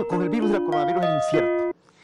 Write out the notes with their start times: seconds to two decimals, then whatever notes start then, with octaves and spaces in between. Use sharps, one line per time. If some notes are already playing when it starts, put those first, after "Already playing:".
Already playing: A#4
0.12 D4
0.42 F4
0.72 F5
1.03 D#5
1.34 F4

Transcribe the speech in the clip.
el virus del coronavirus era incierto.